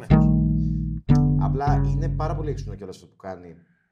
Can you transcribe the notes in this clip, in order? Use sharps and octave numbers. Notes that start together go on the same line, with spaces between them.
A#1 D#3 G3 A3
F1 D3 B3
G1 C#3